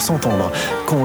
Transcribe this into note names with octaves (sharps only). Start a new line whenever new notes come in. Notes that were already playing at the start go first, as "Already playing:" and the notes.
Already playing: D2
F3
C5
D2 D5
D3
D3 A#4